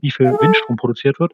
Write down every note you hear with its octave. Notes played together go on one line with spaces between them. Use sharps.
F5
G#4
A4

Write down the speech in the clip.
wie viel Windstrom produziert wird.